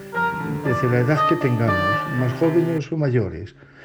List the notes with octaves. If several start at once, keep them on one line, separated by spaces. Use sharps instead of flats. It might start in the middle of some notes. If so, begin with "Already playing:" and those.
Already playing: G3
F2 A#4
D3
F2 D5
D3
D4 D#5
D4
D#3 D5
D#2
C3
C3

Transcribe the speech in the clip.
Desde la edad que tengamos, más jóvenes o mayores,